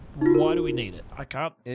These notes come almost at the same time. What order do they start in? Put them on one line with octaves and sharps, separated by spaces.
D#4 F4 F#4 A#4